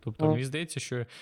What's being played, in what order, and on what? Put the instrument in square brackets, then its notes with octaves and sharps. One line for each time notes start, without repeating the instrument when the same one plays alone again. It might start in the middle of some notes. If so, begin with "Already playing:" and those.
[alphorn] D#3